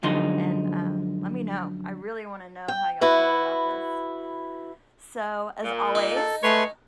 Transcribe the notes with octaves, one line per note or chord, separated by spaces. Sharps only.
F#2 D3 F3 G#3 D#4 C6
G5
E4 F#4 B4
A#2
D#4
A4
G#3 A3 B4 C#5 C6